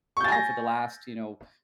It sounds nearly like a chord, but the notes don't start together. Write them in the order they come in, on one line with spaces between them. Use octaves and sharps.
C#6 G6 A6 G#5 A#6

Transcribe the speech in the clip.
now for the last, you know,